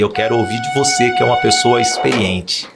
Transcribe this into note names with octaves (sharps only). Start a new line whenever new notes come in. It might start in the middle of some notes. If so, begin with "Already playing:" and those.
F#5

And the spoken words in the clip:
eu quero ouvir de você, que é uma pessoa experiente.